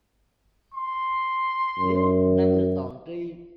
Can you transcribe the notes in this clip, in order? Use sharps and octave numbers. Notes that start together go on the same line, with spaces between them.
C6
F#2